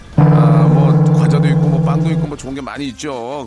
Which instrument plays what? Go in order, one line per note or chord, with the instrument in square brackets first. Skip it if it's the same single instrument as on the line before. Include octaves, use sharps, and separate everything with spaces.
[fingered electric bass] D3 E3